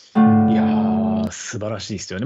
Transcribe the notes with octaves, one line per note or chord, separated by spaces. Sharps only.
A2 D3 A3 F4